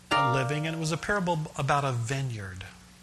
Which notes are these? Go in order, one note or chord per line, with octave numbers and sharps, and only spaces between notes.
A#4 D5 F5 A#5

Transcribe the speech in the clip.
living, and it was a parable about a vineyard.